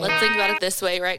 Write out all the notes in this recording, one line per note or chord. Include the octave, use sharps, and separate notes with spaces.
D#4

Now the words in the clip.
Let's think about it this way, right?